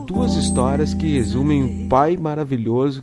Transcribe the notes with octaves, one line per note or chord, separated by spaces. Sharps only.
G#1 E2 G3 E4 G5